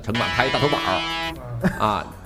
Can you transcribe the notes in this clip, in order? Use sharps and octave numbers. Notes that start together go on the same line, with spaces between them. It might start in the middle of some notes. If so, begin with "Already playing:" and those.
E3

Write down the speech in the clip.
城管开一大头宝，啊，